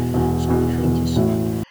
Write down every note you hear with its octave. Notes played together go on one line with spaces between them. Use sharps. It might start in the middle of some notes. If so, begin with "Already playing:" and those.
Already playing: E1 E2 B2
E1 E2 B2
E1 E2 B2
E1 E2 B2
A1 A2 A3 F#4